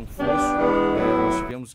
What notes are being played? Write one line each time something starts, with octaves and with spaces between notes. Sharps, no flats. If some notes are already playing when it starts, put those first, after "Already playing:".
G3 B3 D4 G4
E3 G#3 B3 D4
A2 F#3 B3 E4